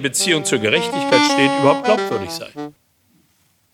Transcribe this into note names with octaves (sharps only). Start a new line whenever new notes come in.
G3
A#3
C#4
D4
C#4
B3
G3
G3
E3
D3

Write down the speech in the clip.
Beziehung zur Gerechtigkeit steht, überhaupt glaubwürdig sei.